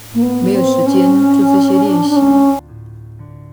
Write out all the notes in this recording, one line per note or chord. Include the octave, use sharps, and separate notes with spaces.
A#3
B3
C4
C#4
D4
D4
C#4